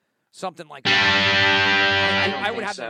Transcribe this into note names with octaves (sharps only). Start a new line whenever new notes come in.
G3 D4